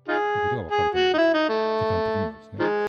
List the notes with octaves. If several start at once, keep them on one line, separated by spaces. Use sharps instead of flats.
D#4 F4 G#4
G#4
F#4
D#4
E4
D#4
A3
D#3 F3 G#3